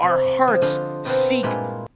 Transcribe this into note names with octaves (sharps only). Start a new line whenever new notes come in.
C3
F3
D3 F4 A4 C5 D#5 B5
B2 C4 F4 A4 C5 F#5
G2 A#2 G#3 E4 F4 B5